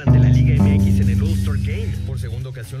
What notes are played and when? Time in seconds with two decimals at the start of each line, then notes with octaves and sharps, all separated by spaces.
0.07 D2 B2
0.60 D1 G2